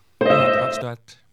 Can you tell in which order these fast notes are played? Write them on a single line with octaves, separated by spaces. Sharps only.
C5 D#5 E5